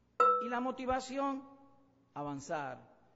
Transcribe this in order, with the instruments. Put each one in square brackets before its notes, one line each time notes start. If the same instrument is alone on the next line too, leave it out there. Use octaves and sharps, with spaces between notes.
[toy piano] B4 E6